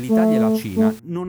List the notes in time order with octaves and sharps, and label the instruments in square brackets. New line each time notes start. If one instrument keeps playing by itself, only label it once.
[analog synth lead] A3
A3